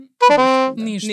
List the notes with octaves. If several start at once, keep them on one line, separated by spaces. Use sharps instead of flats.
B4
D4
C4